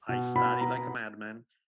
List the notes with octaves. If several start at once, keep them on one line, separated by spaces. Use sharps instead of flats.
B2
B2 B5
B2 A#5